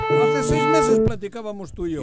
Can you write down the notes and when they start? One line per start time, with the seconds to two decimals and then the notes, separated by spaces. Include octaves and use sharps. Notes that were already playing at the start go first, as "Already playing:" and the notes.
Already playing: A4
0.10 D3
0.49 D3 A4
0.89 A3